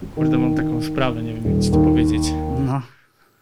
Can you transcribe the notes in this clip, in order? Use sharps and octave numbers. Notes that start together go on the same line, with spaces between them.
D#3
D#1
D#2